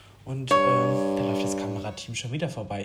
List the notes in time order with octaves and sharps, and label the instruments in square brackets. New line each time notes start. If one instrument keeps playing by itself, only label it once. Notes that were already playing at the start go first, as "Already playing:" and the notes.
[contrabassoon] G2 [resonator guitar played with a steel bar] C#5